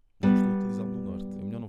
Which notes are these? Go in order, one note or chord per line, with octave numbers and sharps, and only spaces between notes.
G3 B3